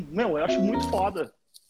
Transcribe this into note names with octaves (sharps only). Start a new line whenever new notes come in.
C4 F4 F#4 E5
E2 B3 C#4 A#4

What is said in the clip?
Meu, eu acho muito foda.